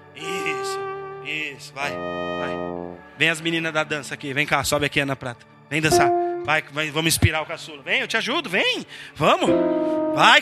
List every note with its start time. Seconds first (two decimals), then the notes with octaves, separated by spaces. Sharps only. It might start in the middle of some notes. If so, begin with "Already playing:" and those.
0.22 G4
1.82 F2 D#5
5.91 F4
9.47 F3 C4 D#4 E4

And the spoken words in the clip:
Isso, isso, vai, vai. Vem as meninas da dança aqui, vem cá, sobe aqui, Ana Prata. Vem dançar. Vai, vamos inspirar o caçula. Vem, eu te ajudo, vem. Vamos. Vai,